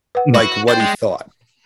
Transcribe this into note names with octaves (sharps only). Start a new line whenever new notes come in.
B4 F#5
E4 F#4
C5 D5 G5 C6
G#3